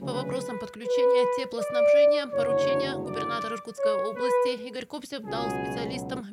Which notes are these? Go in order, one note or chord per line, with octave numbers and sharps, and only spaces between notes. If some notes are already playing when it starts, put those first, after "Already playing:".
Already playing: D2 C#3 F#3
B4
B4
D5
F#1 E2 D3 F#3 C#5
D5
C#5
B4
C#2 B2 F#3 G#4